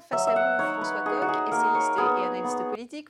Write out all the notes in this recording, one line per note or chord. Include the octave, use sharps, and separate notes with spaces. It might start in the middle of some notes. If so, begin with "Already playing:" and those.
F#3 E5
E5
F#5
D#4 C#5
B4
D#4 G#4
F#4
G#4
A#3 A#4
C#5
B3 G#4
B3